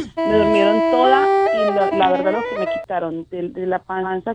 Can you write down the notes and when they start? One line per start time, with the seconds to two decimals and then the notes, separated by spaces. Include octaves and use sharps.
0.18 E4
1.05 G4
1.48 E5
1.58 D#5
1.69 G4
1.80 G4
1.91 E4
2.02 C#4
2.13 C#4
2.24 D#4
2.35 A#4
2.45 B4
2.56 D#5
2.66 E5